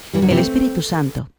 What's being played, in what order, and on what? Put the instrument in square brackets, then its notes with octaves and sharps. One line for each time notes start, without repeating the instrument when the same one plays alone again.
[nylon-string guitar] E3 G3
D3 F#3
C3 E3
A3 C4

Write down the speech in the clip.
El Espíritu Santo,